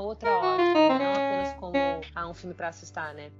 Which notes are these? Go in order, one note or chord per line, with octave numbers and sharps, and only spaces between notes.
A#4
F#4
F4
D#4
C4
C#4
C#4